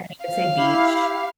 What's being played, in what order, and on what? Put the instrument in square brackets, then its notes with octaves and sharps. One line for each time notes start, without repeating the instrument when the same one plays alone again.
[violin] F5
[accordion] E4 G4